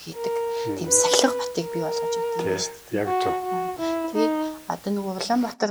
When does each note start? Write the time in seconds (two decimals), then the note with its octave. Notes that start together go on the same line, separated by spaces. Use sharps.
0.15 A#4
0.87 B4
1.60 A#4
3.06 F#4
3.43 F#4
3.79 E4
4.15 D#4